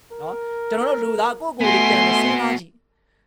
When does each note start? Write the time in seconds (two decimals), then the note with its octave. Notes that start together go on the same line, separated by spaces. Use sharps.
0.11 A#4
1.61 A3 B3 F#4 G#5 C6